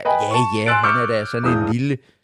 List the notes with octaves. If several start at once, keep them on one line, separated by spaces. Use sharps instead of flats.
B4 D#5 G5 G#5 B5
A5 C#6
G#5 C6 E6 F#6 A6 D7
C#6 D6 E6 F6 G6 C#7
E1 E3 D#6 G6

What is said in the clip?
Ja, ja, han er da sådan en lille